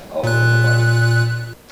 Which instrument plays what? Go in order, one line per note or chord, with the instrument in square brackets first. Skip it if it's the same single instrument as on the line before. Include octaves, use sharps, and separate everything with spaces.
[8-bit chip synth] A#2 F#6